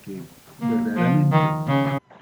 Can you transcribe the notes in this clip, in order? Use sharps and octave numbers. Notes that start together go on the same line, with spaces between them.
A#3
F3
D#3
C#3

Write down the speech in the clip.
que verdaderamente